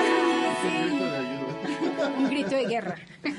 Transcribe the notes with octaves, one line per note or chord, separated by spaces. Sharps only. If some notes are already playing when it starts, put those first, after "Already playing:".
Already playing: B3 F#4 A4
E5
C#4 E4 A4 E5